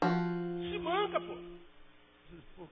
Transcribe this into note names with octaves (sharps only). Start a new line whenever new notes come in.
F3 F#4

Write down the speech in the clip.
Se manca, pô. Pô,